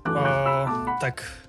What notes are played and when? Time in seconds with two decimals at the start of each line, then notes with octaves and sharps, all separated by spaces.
0.05 F#2 E3 A3 D6 F#6
0.25 D6 F#6
0.46 B5 E6
0.66 B2 A3 A5 D6
0.87 F#5 B5